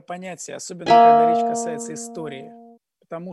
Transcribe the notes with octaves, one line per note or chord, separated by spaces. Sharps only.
A#3 E5 G#5